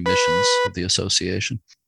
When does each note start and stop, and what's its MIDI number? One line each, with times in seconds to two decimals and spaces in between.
0.06 0.67 71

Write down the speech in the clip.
missions of the association?